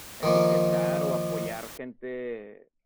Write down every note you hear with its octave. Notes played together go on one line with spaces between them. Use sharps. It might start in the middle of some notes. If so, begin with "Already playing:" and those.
D#3 F3 A#3